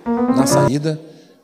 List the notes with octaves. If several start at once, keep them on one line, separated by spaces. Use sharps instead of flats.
A#3
B3
C4
C#4
C#3 F3 D4